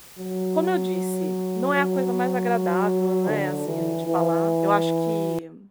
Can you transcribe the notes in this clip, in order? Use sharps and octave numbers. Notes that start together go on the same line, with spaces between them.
F#3
F#3
D3
E3
E3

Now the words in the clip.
Como eu disse, não é a coisa mais agradável, né? Assim, a gente falar. Eu acho que